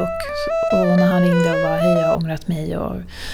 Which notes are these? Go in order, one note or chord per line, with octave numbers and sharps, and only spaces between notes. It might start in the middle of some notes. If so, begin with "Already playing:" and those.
Already playing: E5
C#5
D5
E5
E5
D5
D5
C#5
B4
C#5
D5
E5
E5